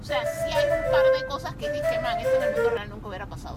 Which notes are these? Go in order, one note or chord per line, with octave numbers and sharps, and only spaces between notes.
D5
E5
E5
D5
E5
C5
D5
E5
F5
C5
D5
A#4